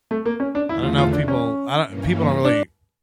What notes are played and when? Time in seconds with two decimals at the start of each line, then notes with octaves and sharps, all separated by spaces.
0.11 A3
0.25 A#3
0.40 C#4
0.55 D4
0.69 E2 D3 A3 E4
0.83 F4
0.98 F4
1.13 D4
1.28 C#4
1.86 G2 E3 A#3 C#4
2.44 D4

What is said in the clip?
I don't know if people, I don't, people don't really